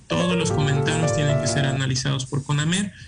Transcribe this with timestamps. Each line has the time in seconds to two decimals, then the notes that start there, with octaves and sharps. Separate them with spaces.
0.11 D5
0.20 C#5
0.31 A#4
0.40 A4
0.49 A#2 G4
0.70 A#2
0.76 A4
0.90 A#2
1.03 D5
1.10 A#2
1.29 A#2 E5
1.49 A#2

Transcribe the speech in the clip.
Todos los comentarios tienen que ser analizados por CONAMER.